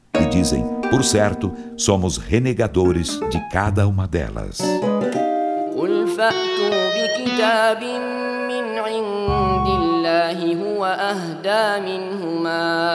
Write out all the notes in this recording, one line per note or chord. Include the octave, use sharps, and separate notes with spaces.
A#3 B3 D#4 C#5
G4
C#4
D4
A4
G#5
G2
F#3 D4
G#3 B4 D#5
G3 B3 B4
D#4 G4 F5
F4
F#4
D#5
B3
C#5
C#2 A#2 F#5 C#6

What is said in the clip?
e dizem, por certo, somos renegadores de cada uma delas. قل فأتوا بكتاب من عند الله هو أهدى منهما